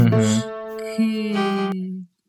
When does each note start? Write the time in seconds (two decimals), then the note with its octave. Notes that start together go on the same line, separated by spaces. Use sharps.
0.12 A3
1.29 F3 G#3 G4